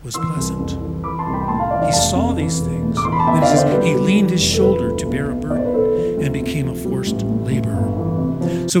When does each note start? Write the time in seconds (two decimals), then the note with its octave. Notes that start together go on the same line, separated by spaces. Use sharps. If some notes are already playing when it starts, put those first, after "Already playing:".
0.14 E3 C6 E6
0.37 C2
0.59 F2
0.81 E3
1.03 E3 B5 D6
1.19 A5 C6
1.26 C2
1.33 G5 B5
1.48 A2 A5 C6
1.59 F5 A5
1.71 E3 D5 F5
1.82 D5 F5
1.93 F1 F5 A5
2.15 F2
2.37 E3
2.60 E1
2.82 A2
2.97 D6
3.05 E3 C6
3.12 B5
3.19 A5
3.27 E2 E5 G5
3.42 D5 F5
3.49 D3
3.56 C5 E5
3.71 G3 B4
3.94 G3
4.17 E3
4.39 F1
4.54 A4
4.61 F3 B4
4.83 D2
5.05 B1
5.28 B2
5.50 B1 D5
5.58 C5
5.66 B4
5.73 B1 A4 C5
5.95 F3
6.17 D2
6.40 C3
6.62 F3
6.85 G3
7.07 A1
7.29 A2
7.51 A1
7.73 G1
7.96 E3
8.18 C3
8.41 F3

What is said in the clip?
was pleasant. He saw these things. Then he says, he leaned his shoulder to bear a burden and became a forced laborer. So